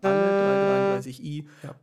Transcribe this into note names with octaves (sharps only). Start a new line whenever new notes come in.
G3